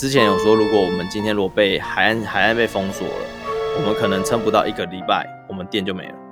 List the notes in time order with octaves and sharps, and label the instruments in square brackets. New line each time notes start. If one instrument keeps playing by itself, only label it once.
[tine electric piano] G#3 [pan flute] A4 [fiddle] A5 C#6 [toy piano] C6
[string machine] C#5 E5 A5
[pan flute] A4 [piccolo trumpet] C#6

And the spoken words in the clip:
之前有说，如果我们今天如果被海岸海岸被封锁了，我们可能撑不到一个礼拜，我们电就没了。